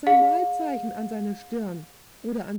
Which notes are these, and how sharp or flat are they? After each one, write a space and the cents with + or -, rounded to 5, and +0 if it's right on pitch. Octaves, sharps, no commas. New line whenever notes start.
G#4 -10 F5 +40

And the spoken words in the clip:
sein Mahlzeichen an seine Stirn oder an